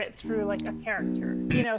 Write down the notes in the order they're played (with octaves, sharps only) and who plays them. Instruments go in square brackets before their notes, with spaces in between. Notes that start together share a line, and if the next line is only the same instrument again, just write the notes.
[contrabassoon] D#2
B1
B1
[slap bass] A2 D3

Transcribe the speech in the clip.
it through like a character, you know.